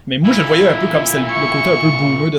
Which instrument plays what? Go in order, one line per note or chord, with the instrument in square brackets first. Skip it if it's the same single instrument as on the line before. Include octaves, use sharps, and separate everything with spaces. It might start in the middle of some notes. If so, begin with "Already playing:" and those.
[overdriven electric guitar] A#2 D3 [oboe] E4 [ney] E5
[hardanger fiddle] C#6